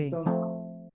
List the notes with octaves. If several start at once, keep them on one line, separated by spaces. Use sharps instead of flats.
F3 A3 C4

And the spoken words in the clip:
Entonces,